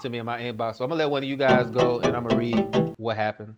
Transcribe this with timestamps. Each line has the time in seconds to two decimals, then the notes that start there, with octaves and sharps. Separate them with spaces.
1.49 F#2 A2 C#3 F3 C4 D5
1.79 C4 D4 E4 F#4 A4
2.03 F2 C3 E4 G#4 D5 D6
2.30 C3 A3 A#3 E4
2.53 A2 G3
2.73 D3 E3 G3 A3 D#4